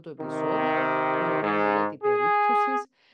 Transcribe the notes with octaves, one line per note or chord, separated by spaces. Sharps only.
C3 D#3
G#2
G#4